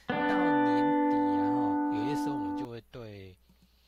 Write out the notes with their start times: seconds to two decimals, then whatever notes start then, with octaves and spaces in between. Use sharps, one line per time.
0.10 B3 D4